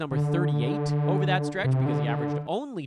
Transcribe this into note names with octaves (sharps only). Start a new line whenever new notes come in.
D3
C3
D3
D3